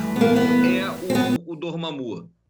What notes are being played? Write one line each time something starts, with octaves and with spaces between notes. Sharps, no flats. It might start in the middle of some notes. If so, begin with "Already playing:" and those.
Already playing: G2 E3 A3
B3
A#3
B3
C4
B3